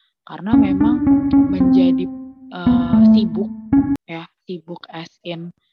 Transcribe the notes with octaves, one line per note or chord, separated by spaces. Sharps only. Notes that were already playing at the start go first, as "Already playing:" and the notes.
C#4
D4
C#4
C#4
C4
B3
A3
C#4